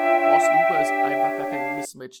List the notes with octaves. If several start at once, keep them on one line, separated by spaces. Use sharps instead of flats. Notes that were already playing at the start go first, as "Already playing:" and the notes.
Already playing: D4 F4 C#5 E5 G5
D4 G4 C#5
F5 A5